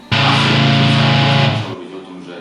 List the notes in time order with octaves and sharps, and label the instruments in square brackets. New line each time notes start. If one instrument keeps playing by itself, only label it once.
[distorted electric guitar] A2 C#3